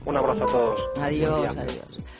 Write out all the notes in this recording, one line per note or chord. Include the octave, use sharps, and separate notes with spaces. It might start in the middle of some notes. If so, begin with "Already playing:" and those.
A4
G#3
B4
D5
C5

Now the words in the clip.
Un abrazo a todos. Adiós, adiós.